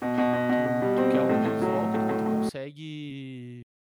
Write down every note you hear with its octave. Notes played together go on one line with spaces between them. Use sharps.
B2
B2
B2
B2
B2
G3
C4
B2
A2
A2
F#3
A2
A2
A2
A2